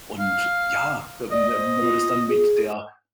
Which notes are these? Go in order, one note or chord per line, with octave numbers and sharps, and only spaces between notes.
F5
D5 D#5
C5
F4
G#4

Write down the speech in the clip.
Und ja, wenn man das dann mit der